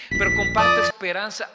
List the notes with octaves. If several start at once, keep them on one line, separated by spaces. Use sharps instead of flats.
D#1 A#1 B6
F2 D5 D#6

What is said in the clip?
pero comparte esperanza.